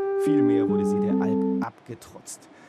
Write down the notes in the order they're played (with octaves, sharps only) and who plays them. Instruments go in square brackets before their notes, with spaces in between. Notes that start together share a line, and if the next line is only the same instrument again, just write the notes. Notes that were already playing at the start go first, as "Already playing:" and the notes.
Already playing: [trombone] G4
[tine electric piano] D4
[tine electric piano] G3 [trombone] G#4
[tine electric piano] C4 [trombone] A4